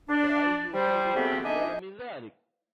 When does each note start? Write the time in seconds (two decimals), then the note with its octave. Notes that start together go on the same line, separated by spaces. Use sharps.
0.08 D4
0.73 G3 C5
1.15 G#3 A3 B3 C4 F#4 G4
1.44 D4 D#4 D#5 E5 G#5